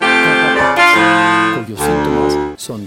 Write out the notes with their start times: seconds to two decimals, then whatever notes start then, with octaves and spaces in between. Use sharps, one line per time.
0.01 F3 A3 C4 G4
0.54 F2 C#3 C5 D5
0.76 D4 F4
0.93 A2 F3
1.77 D2